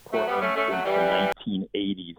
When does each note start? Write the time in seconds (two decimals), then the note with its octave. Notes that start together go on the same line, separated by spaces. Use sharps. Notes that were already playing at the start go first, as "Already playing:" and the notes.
0.13 F#3 A3
0.27 G3 B3
0.41 A3 C#4
0.56 A3 C#4
0.70 F#3 A3
0.85 E3 G3